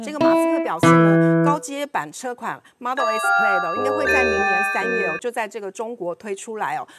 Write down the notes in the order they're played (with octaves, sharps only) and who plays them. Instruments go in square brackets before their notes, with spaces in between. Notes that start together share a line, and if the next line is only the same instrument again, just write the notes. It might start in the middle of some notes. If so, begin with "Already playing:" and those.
[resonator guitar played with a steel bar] E4
E3
[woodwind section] E5 A5 [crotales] D6 G#6
[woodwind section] F5 G5 F6
G#2
[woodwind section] D#2 [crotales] G6 A6 D#7
[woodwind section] G#3 G5
F#2